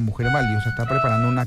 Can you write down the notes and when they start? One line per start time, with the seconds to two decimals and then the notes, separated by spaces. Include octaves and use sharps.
0.23 F#5
0.87 E5